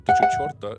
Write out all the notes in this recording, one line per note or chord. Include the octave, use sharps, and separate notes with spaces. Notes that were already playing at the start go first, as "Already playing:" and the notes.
F#5
F#5